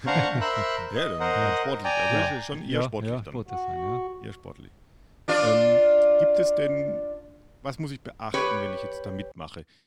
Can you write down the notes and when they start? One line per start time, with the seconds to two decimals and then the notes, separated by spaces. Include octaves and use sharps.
0.07 D4 C5 F5 F#5 A#5 C#6
0.41 A#4 C5 E5 B5 E6 F#6
0.96 D#5
1.20 A#4 C5 D#5 F#5
1.84 D5 G5 G#5 A#5
3.47 F#4
5.28 D4 F4 D5
8.34 G4 B4 C#5